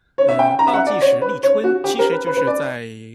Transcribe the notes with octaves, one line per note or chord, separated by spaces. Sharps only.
C#5
E5
G5
A#5
E5
F#5
D5
C#5
B4
C#5
F#4
G4
A#4
B4
B4
B4
D5